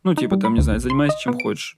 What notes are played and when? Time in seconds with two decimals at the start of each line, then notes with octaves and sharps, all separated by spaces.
0.18 D#4
0.32 G3
0.45 B5
0.58 D2
0.72 A#1
0.90 C6
1.09 D#5
1.28 B3
1.40 D7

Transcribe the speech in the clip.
Ну, типа, там, не знаю, занимайся чем хочешь.